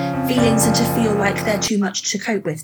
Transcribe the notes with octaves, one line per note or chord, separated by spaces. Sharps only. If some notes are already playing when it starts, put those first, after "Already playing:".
Already playing: C#3 F3 C#5
F2
F#1 D5
F3